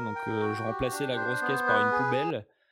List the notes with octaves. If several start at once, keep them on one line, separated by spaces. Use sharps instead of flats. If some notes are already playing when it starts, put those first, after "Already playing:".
Already playing: A#4
G5
F#4
G4
D4
C5
B3
B4
G#4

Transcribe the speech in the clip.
Donc euh, je remplaçais la grosse caisse par une poubelle,